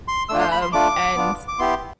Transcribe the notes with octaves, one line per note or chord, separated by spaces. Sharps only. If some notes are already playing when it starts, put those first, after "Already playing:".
C6
A3 D4 F4 E6
C6
B5
C6
A3 D4 F4 D6
B3 D4 F4
D6
B3 E4 G4 C6